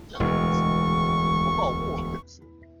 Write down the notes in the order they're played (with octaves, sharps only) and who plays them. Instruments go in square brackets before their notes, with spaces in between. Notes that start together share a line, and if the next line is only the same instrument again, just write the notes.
[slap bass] E1 D2 [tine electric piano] E3 G#3 [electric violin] C#6